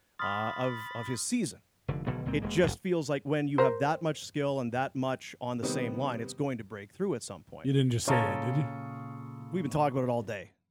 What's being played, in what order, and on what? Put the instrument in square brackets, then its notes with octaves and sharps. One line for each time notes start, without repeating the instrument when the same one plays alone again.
[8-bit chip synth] B5 A6 [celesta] C6 D#6 F6
[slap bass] F1 D3
G#1 B2 D3 F#3
C#2 A#2 G#3 C4
E1 G#3 A#3
F1 G2 F3 A3
[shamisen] A#4 C5
[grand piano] C3 D#3 G3 B3 C4
[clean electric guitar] A#2 C#3 [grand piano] F4 A4 [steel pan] C#5 A#5 C#6